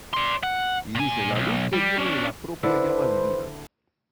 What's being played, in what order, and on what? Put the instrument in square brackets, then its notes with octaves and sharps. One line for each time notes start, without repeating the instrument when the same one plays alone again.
[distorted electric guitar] D5 C6
F#5
A#2 G#5
B1
G3
C#4 D4
[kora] D3 D4 E4 [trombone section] B4 C5